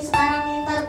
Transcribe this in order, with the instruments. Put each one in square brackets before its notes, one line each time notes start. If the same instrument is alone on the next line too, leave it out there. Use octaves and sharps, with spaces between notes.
[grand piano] A5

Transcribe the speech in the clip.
sekarang minta